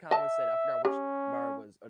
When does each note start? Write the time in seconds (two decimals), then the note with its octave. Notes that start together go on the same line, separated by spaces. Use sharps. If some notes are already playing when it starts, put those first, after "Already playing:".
0.11 D#5 E5 A5
0.85 C#4 G4